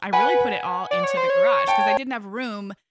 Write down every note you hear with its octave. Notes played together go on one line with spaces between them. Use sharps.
B4 F#5 G#5
D5
C#5
C5
C#5
G5 A5